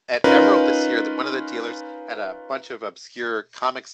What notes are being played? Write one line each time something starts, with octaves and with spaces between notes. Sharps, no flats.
C#4 D#4 F4 A#4 B4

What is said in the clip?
At Emerald this year, that one of the dealers had a bunch of obscure comics